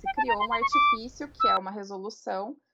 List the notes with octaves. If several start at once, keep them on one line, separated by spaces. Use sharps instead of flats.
G5
A5
A#5
C6
C6
C#6
D6
E6